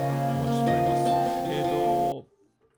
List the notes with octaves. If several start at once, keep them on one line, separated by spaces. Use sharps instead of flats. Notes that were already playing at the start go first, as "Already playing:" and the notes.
Already playing: C#3 F3 A#4 C#5 D#5
A#3
A#3
A#3
F3 D#5
F3
C4 A5
C4
F3
F3
A#3